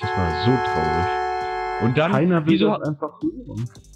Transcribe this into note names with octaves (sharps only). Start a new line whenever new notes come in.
F#4 A4 G#5 C6